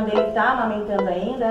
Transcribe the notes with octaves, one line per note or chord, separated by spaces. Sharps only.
F3 B4 E5
B4